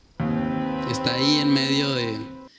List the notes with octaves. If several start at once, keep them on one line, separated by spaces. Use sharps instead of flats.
D#2 C4 B4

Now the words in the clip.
Está ahí en medio de,